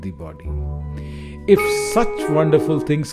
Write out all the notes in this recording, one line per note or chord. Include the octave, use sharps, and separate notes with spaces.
D2 D3
G#4 D#6 C#7
D#4 F#4 G4